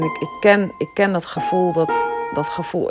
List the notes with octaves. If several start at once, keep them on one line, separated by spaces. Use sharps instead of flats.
C6
G#5
A#4